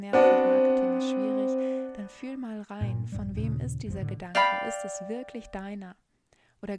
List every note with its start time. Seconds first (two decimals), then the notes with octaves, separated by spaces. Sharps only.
0.13 B3 C4 D4 F#4 C5
2.81 G2 A#2
3.12 A#1 G2 G3
3.35 D#2 A#2 C#3
3.86 F#1 B1 F2 F3
3.99 A2 D3
4.35 D5 F5 G5 B5